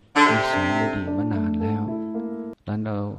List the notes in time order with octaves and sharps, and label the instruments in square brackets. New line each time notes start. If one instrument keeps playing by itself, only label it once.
[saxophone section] D3
[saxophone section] C3 [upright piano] A4
[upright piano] D4
A4
D4
A3
A4
E4
A#3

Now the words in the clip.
นิสัยไม่ดีมานานแล้วดังนั้นเรา